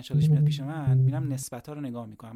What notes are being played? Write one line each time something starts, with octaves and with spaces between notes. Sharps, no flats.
D3
D#3
D3
C3